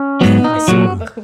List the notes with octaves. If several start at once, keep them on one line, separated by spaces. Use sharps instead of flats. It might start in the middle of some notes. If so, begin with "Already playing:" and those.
Already playing: C#4
G#2 F#3 B3
D#4
A#2 F#3 F#4